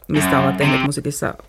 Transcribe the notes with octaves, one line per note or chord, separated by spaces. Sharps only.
F#2
C3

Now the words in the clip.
mistä ovat tehneet musiikissa,